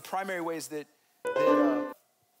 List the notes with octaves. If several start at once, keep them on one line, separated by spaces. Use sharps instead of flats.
B4
C5
D4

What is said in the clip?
primary ways that, that, uh,